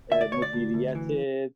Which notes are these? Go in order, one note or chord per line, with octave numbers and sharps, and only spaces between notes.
D2 E5
D5
D2 C#5
D5
D2
D2
E3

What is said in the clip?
مدیریت